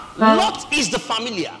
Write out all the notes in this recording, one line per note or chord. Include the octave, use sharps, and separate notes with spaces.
A3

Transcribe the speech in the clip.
Lot is the familiar.